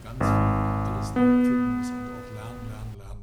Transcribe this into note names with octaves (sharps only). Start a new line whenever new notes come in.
G#1
B3